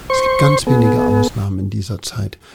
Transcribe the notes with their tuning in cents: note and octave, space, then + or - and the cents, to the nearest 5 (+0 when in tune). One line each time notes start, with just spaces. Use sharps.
C5 +0 C#6 -20
B3 +0 G#4 +45